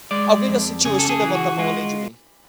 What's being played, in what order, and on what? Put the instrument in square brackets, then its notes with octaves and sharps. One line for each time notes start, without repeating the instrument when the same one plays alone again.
[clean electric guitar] G#3 D5
F2
C#3 G#4
A4
G#4
E3
F#4
G#3 F4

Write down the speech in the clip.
Alguém já sentiu assim? Levanta a mão além de mim.